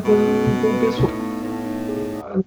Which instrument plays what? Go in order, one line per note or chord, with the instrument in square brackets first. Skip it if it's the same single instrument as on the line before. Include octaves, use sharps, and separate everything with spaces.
[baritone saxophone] B2 [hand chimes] A3
[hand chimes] C#4
A3
B4
[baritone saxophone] B2
[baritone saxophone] A2 [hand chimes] D#4
[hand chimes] B3
[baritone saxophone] A2 [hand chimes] B3
[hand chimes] D#4
G#4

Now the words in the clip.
com, com o pessoal. Eu